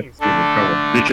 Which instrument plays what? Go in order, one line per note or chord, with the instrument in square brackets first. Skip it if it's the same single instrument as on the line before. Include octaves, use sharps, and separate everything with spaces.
[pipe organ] D3 A3 D4 A4